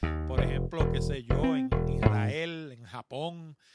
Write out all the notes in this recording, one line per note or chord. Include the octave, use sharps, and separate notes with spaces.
D#2
F1
E1
F1
C4
E1
G#2